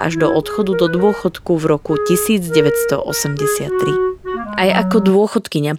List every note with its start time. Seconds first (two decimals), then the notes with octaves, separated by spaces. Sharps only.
0.12 E4
0.41 G#4
0.70 A#4
0.84 B4
0.96 A#4
1.89 G#4
2.48 A#4
3.07 A#4
3.37 G#4
3.66 F#4
4.25 F#4
4.35 A#3
4.44 G#3
4.64 F#3